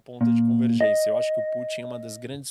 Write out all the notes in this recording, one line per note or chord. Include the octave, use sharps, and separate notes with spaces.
A#2
D#5